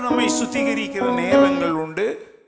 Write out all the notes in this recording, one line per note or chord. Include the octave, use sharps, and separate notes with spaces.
B3 D#4
C#4
B3
C#4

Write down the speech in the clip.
நம்மை சுத்திகரிக்கிற நேரங்கள் உண்டு.